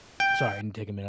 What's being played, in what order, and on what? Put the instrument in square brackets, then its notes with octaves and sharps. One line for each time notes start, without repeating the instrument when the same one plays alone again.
[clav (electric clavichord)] G5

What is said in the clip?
Sorry, I didn't take a minute.